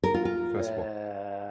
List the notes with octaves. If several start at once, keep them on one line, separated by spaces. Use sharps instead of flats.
A#4
F4
F4